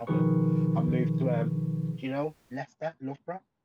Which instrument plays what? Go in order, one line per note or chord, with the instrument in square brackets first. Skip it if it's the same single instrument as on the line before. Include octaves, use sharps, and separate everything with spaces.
[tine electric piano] B2 D#3 F3 G#4 B4 C#6